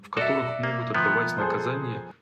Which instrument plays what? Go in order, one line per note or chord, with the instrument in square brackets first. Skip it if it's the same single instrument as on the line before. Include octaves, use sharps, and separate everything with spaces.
[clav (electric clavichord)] F#4 A4 A#4 [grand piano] D5 E5
[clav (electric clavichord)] A#3
D#3 F3 B3
[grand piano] G#4 A4 C5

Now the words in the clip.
в которых могут отбывать наказание